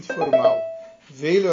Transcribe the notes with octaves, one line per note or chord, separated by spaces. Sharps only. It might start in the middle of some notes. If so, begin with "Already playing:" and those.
C5
G#5
E5
E5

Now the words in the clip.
formal. Veio